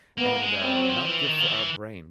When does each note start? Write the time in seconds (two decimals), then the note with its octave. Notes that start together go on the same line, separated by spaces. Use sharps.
0.18 A#3 B3
0.39 G#3
0.61 G3 C4
0.76 F#3
0.89 F3
1.05 E3
1.26 D#3
1.40 F3
1.47 E3